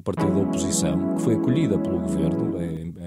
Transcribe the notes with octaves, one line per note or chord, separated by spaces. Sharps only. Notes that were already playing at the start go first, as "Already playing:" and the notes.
E3 F#3 G#3 B3 C#4 E4